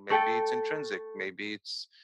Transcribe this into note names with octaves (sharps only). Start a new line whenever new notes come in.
A3 A4 G5